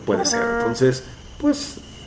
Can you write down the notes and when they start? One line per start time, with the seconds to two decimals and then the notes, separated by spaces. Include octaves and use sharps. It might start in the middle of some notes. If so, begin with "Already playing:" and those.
0.12 A3
0.18 G4
0.24 D4
0.31 A#3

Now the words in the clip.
puede ser. Entonces, pues